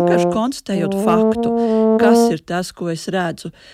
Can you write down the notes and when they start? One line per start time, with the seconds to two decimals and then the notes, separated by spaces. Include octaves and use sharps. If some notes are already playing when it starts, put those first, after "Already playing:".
Already playing: F3
0.71 G3
1.03 A3
1.35 A#3
1.67 A3
1.99 A#3